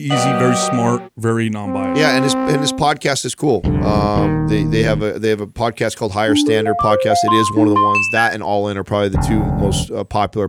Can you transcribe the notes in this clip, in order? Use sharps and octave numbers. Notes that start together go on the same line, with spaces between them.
A#2 F#3 A#3 G4 B4 D5 D#5 F#5
C4
D#1 C2 F2 D3
D#1 D#2 D#3
D4
A4
F5
D6
C5
F5
C6
D#4
C6
E7
G#6
E1 D2 C#3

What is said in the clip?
easy, very smart, very non-biased. yeah and his and his podcast is cool um they they have a they have a podcast called higher standard podcast it is one of the ones that and all in are probably the two most uh, popular